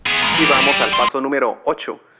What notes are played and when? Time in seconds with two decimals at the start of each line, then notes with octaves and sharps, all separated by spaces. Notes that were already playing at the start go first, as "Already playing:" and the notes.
0.07 B3 G#4
0.23 G#3 A#4
0.35 E3 G4
0.61 G3
0.93 G#3 C6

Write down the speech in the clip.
Y vamos al paso número 8,